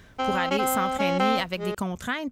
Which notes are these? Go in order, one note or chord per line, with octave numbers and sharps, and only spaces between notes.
C4
C#4
C4
C#4
C4
G#3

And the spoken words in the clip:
pour aller s'entraîner avec des contraintes?